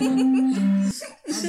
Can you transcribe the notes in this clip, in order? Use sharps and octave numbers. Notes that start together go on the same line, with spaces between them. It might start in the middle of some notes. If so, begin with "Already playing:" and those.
Already playing: C4
G3